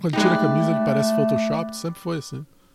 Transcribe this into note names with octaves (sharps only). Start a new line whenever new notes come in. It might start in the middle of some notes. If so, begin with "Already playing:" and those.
G#3 A3 D#4 G4 B4 D5